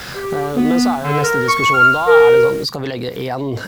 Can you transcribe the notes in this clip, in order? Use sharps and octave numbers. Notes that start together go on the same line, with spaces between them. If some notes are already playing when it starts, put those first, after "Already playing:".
G4
B3
D3
A#4
C#6
F6
A#4